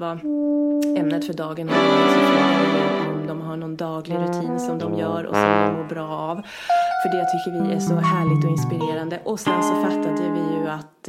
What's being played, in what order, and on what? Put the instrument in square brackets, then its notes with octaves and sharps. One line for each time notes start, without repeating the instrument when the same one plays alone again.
[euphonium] D4
[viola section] G3 B3 C#4 D4 E4 D5
[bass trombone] F3
B3
G#2
G#2
[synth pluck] F5
F#5
G3
E3
C#6
D3
B2
A#4
[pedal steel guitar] G#3 D4 C6